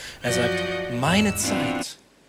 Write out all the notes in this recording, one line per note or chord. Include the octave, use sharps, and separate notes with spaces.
F#2 F3 F#4 D5 D#5 G6
E2 G#2 E6
E3 B3 C4 D4 F4 F#4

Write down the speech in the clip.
er sagt, meine Zeit